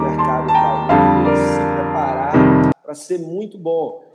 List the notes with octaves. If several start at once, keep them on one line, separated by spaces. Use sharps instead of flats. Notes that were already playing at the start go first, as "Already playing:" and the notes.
Already playing: D#2 D#3 G3 A#5 D6
A5 C6
A5
G5 A#5
F2 D3 G3 F5 A5
A#4 D5
F2 C3 D#3 G3